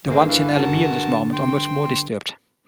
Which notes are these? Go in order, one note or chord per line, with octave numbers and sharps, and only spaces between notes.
G1 G#3 A#3 C4
E3 F5
F#4 A#4 A5
G1
G5 C6